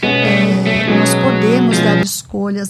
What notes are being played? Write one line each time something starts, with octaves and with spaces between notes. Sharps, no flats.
B2 G#3 B3 C#4 G#4
A3
A3
B2 F#3 G#3 C#4 G#4
B2 F3 G#3 C#4 G#4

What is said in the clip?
É, nós podemos dar escolhas,